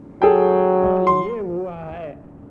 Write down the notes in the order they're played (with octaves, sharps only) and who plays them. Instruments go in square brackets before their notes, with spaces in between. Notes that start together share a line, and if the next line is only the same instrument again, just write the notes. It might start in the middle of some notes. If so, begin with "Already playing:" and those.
[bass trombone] F#3 [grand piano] G#4 A4 G5
[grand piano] C6